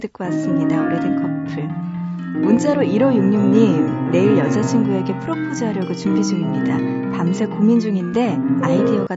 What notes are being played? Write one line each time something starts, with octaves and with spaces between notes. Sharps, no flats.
D#3 D#4
C#4
D#3
D#4
A#3
F4
C#4 D#4
D#3
D#3
F3
F3
C4
D#3
F3 F4
D#3
F3
C#3
F3
C3
A#2 C4
C3
C#5
C#3
F4
D#3
C3 A#4
A#2
C4
C#3
C#5
A#2
C3 F3
A#4
G#3
D#4
F3
A#4
D#3 G3
G#4
C3
C4
A#2
F4
G3
G#4
F3
F4
A#3
C3 C#4
C#3
F3
C4
G#3 F4
A#3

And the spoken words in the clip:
듣고 왔습니다. 오래된 커플. 문자로 1566님, 내일 여자친구에게 프로포즈 하려고 준비 중입니다. 밤새 고민 중인데 아이디어가